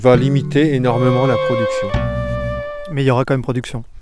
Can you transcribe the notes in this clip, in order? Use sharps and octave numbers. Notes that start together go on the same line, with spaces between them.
D3 F#3
C5 C#6
B1 A#2 D5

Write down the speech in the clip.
va limiter énormément la production. Mais il y aura quand même production